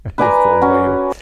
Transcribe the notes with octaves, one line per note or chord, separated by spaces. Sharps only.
B4 D5 G#5 A#5
C#4 F#4